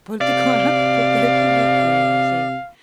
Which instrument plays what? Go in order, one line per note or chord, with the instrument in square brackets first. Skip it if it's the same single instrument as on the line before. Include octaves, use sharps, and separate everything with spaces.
[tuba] C3 [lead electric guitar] D5 [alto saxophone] F5